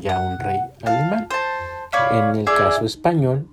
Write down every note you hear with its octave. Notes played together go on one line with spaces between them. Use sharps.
F#5
F5 A5
C5 A5
C#5 D5 F5 B5
E4 G#4 D5